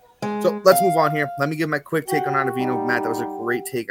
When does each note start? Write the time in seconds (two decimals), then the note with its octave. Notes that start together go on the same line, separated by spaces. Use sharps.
0.22 G#3
0.72 F5
2.08 F#4 G4 F#5 G5
2.59 G3 D#4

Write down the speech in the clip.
So let's move on here. Let me give my quick take on Ottavino. Matt, that was a great take.